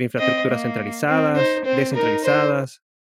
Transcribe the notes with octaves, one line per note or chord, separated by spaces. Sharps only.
C4 D#5
A#3
C4
D#4 C5
C4 C5
D#4 A#4
C5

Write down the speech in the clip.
infraestructuras centralizadas, descentralizadas